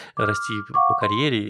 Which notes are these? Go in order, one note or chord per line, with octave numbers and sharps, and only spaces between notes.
D6 F6
F5 F#5 C#6 D6
C6